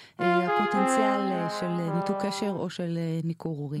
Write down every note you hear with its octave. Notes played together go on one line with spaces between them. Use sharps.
F4
G#4
C4
G#3
G3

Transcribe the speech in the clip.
אה, הפוטנציאל אה, של ניתוק קשר או של אה, ניכור הורי.